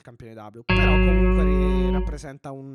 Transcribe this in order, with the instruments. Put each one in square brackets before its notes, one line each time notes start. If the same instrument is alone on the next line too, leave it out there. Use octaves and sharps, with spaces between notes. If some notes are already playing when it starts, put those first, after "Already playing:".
[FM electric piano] G#1 G#6 C7 [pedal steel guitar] F#3